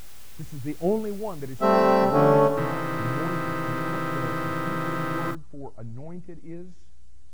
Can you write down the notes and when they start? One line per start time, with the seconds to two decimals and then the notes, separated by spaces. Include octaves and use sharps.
1.61 G3 A3 C4 E5
2.12 D3 A3 C#4
2.57 C3 D#3 E3